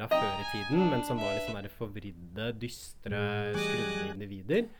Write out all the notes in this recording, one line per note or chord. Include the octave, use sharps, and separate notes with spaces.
D#5 G5 A#5
G#5
D4
B4 E5
A2 G#3 G#4
E3 G3 A3 D#5 G#5 D6 F#6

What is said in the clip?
av før i tiden, men som var litt sånn der forvridde, dystre, skrudde individer.